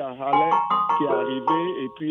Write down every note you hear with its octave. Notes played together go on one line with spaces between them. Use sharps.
G#5 C6
A#5 C#6
C6 D#6
A#5 C#6
F4 G#4 C5
A#5 C#6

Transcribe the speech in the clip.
a Halle qui est arrivé et puis